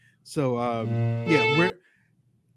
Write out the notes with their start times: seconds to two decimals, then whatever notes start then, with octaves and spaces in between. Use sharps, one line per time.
0.82 A#2
1.29 A4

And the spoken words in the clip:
So, um, yeah, we're